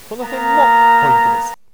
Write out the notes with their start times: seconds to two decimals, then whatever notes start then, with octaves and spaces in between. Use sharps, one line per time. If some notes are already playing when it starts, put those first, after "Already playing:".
0.23 A#3 B3 A#5